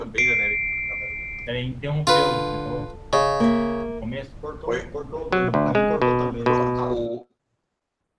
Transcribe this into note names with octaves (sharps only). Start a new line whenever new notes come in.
C7 D7
D3 F4 B4
C#3 D#5
A#3 E5
F#3
D2
G#3
B2
B2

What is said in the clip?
Também genérico para a galera também. Peraí, interrompeu o que você falou? No começo? Cortou, cortou Bruno. Para mim, cortou também. O,